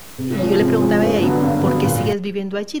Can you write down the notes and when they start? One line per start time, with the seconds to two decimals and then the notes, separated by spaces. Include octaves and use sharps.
0.18 C3
0.39 F3 G#3 C#4
0.60 C3
0.80 F3 G#3 C#4
1.01 G2
1.22 D3 F#3 B3
1.43 G2
1.63 D3 F#3 B3
1.84 A#2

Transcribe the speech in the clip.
yo le preguntaba a ella, ¿y por qué sigues viviendo allí?